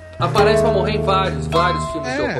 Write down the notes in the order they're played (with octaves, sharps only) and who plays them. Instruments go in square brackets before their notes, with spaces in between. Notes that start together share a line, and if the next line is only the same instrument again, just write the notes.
[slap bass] B2 D#3
[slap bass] D#2 [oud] G#3 [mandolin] A3
[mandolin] E5 C6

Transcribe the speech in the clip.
aparece pra morrer em vários, vários filmes de É, horror.